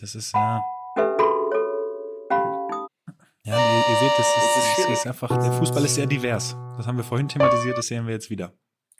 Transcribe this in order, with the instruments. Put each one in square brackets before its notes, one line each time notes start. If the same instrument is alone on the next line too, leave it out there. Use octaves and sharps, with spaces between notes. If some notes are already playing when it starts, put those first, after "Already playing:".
[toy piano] F#5 A5 B5
C#4 D4 G4 A4 B4 E5
D4 F#4 G#4 A4 B5 C6
A4 C#5
C#4 G4 F5 B5
D#4 D#6
[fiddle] D5 A#5
[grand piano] B2
D5 C#6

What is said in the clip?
Das ist ja. Ja, die, ihr seht, das ist, ist das ist einfach, der Fußball ist sehr divers. Das haben wir vorhin thematisiert, das sehen wir jetzt wieder.